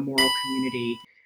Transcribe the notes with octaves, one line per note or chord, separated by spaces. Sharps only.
B5